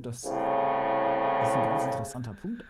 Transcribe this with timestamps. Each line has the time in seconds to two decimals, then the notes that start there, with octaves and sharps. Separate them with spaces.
0.25 C2 A2 C#3